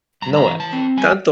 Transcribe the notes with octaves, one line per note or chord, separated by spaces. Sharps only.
G2 A#5
A#5
E3
A5
C4
G3 G#5